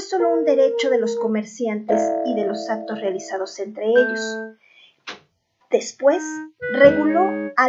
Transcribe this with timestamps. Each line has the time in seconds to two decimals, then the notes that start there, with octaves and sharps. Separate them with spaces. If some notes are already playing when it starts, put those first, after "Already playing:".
0.20 A#4
1.89 E4 A4 D5 E5 F5
3.96 A3 G6
6.10 D#4
6.62 B4
6.84 G#3 D#4
7.09 C#5